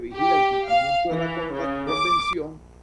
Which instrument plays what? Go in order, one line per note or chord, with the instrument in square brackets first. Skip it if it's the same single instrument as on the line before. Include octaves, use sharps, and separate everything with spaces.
[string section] G4
F5
E3
C#3
D6